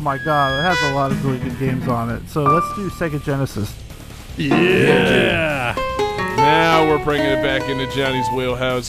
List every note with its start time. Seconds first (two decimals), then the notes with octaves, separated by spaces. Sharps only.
0.11 G#6
0.70 B4
1.11 G2 D#3 G#3
1.25 C3 G#3 A#3
1.40 E2 B2 D3 E3
1.53 G2
1.66 E3 A3 C4
1.80 E3 A#3 C#4
2.46 D6
4.51 D3 F#3 A#3 F4
4.88 D3 F#3
5.77 C5
5.99 G#4
6.18 F#3
6.38 A4
6.72 F#4
7.18 D#4
7.60 B4
8.05 A5